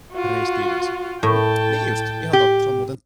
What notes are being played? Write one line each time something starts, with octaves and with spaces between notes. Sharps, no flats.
F4 F#4
A2 G5 A5
G4